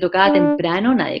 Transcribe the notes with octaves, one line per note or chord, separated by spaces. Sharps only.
D4